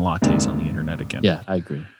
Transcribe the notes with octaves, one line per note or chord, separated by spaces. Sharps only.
D2 G#2 C3 A#3